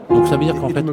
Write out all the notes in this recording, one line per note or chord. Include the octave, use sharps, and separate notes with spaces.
D#2 F4 G#5